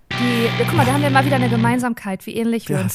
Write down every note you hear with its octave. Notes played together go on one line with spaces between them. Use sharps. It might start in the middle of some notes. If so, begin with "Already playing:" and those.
B1 G4